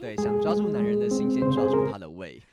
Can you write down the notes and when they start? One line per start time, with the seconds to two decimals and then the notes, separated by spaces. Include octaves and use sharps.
0.18 G#3 G#4
0.49 G#3
0.80 G#3
1.11 C4
1.42 C#3 C5
1.57 G#4
1.74 A#4